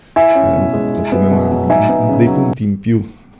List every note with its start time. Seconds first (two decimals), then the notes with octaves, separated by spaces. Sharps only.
0.16 E4 E5 G#5
0.35 C#4
0.55 B2
0.73 G#3
0.93 E4
1.12 B3
1.31 B2
1.50 F#3
1.70 D#4 E5 G#5
1.89 B3
2.08 C#3
2.27 F#3